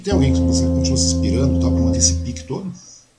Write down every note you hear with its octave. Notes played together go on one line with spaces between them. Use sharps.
E2 C4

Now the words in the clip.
Tem alguém que você continua se inspirando tá, para manter esse pique todo?